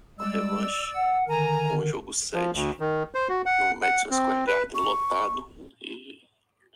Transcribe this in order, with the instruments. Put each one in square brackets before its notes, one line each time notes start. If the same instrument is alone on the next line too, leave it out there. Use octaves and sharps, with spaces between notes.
[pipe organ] G3 G#3 [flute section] D5 E6
[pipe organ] F#5
[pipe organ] D3 D#3 A#4 [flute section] G#5 A#5
[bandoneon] F3
D2
D#3
C5
F#4
F#5
F#5
C4
B4
[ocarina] C#6